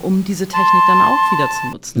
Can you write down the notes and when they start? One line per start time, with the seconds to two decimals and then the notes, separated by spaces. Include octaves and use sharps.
0.53 A5 C6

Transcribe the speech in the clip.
um diese Technik dann auch wieder zu nutzen.